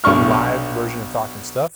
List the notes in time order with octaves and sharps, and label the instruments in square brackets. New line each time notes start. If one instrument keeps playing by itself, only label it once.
[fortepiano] B1 D4 C#6 F6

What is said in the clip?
Live version of talking stuff.